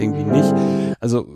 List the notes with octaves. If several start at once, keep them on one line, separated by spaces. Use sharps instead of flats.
D3
G3 C4 E4 G#4